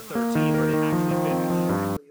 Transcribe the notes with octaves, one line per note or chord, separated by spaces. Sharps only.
A#3
D#3
A#4
D#3
F3
F3
C4
F3
G2